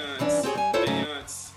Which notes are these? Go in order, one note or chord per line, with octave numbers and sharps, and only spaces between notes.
G2 E3 C#4 D4
C4 G4 G#4 C#5
G3 G#5
E4 F4 A4 C5 C#5
G#2 C#3 F#3 A3 C#4